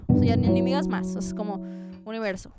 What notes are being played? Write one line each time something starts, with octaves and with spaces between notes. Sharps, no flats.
F1 B1 G2
F#3 E4 C#5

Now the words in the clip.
ya ni, ni me digas más. O sea, es como universo.